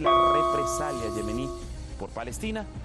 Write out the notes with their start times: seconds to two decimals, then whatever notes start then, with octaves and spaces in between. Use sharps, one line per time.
0.04 F4 E5 C#6 D#6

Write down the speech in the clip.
la represalia yemení por Palestina